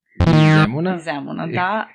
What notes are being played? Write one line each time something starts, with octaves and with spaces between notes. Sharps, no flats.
F2
E3
D#3